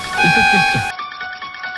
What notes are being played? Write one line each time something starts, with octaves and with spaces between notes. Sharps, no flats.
G5 G#5